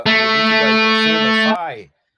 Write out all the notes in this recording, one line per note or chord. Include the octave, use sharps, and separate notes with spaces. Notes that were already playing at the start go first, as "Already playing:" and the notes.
A3